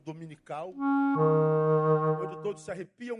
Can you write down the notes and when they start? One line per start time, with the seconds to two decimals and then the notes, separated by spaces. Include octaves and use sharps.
0.74 C#4
1.16 D#3